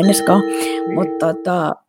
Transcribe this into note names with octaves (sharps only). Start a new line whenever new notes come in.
E4 A4 A#4 G5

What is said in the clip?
ennäskaan. Niin. Mutta tota,